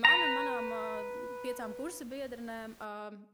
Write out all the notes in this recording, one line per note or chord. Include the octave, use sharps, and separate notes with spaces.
B4 A#5